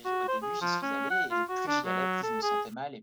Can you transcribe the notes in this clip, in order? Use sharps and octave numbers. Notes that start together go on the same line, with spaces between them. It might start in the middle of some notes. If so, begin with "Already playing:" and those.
F#4
C5
G#4
F3
C#4
F#5
F4
F#4
D4
F#3
A4
G#4